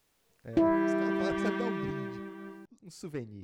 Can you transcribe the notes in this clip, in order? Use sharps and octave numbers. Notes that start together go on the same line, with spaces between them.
G3 E4 G4